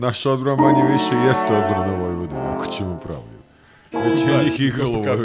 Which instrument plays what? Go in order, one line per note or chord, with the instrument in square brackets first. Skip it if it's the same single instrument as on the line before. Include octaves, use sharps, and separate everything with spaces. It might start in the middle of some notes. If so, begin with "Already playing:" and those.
[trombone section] F#3 A3 [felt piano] D4 D#4 A#5
[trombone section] F2 G#2 C3
[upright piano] A#3 G#5 [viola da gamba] E4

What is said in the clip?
naša odbrana manje više jeste odbrana Vojvodine, ako ćemo pravo. Već je Da, njih igralo.